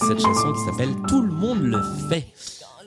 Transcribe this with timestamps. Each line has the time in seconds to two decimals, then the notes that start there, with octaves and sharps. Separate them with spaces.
0.01 A3 D6
0.18 A3
0.24 C6
0.36 A2 D6
0.54 A3
0.70 G2
0.88 G3
1.04 G3 E6
1.22 G2
1.39 D2
1.56 G3
1.74 D2 E6
1.92 D3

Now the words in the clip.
cette chanson qui s'appelle Tout le monde le fait.